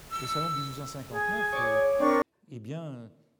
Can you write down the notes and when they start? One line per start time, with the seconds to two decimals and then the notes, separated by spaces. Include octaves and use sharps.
0.10 E6
1.13 G#4
1.52 C#5 D5
1.99 C4 D4 A#4 C#6